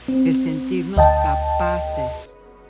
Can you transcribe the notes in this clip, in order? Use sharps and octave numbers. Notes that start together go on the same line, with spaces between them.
C4
D2 D#5 G5 A5